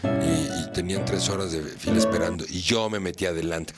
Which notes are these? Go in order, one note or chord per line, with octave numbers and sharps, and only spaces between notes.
B2 G3 C#4 E4 E5
E5
F#5
E5
B2 F#3 C#4 E4 D5
E3 A3 D4 D5
C#5
B4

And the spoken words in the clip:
y, tenían tres horas de fila esperando y yo me metí adelante.